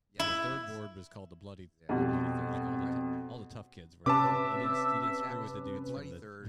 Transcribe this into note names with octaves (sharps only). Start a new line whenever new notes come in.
E4
F2 B2 G3
C3 C#4 B4 E5 A5 D6